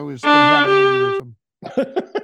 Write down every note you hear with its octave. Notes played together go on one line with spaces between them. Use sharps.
D4
G4